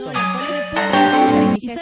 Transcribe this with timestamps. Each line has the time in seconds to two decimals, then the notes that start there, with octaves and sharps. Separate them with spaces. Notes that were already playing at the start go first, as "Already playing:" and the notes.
0.14 F#3 G#5 D6 D#6
0.40 D5
0.76 G3 A4 F#5 A#5 C6
0.93 D4 G4 C#5 G5
1.13 C4 A4
1.27 G2 A#2 G#3